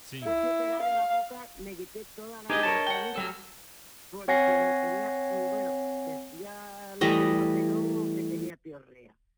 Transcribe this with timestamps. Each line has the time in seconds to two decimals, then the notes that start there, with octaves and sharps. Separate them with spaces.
0.23 E4
0.83 F5
2.50 D4 D#4 G4 G#4 B4 D#5
2.63 A#4 C#5 A5
2.87 F#5 G5
3.16 F#3 G3 A4
4.28 C4 C#5 F#5 G#5 A#6 C7
7.01 E3 G3 A3 D#5